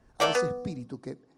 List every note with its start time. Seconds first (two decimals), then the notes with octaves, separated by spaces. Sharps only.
0.20 A3 A#3 D5 F#5
0.35 B3